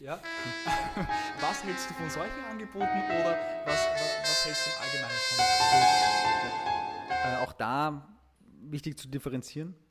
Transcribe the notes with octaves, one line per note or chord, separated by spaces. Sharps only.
E4
G#5
D#4 G#5
C#4
C4
C4
D#4 F#5
E5
F#4 E5
A4
C5
C5
C#5
C5
F#5
A5
F#5
G#5
G#5
A5
G#5
C5 F#5